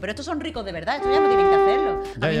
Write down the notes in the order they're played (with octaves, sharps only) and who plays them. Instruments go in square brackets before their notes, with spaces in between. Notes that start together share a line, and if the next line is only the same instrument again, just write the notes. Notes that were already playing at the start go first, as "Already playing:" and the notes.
[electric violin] G4